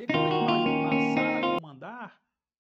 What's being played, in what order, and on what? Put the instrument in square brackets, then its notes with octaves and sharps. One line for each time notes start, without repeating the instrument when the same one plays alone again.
[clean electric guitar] D#4
[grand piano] D#3 [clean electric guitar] F4
[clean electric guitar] F#4
[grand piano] A#3
[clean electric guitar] F4
[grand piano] D#3 [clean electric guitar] C#4
[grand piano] A#3 [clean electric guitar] C#4
[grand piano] C4 [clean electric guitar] D#4
[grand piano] C4 [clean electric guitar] F4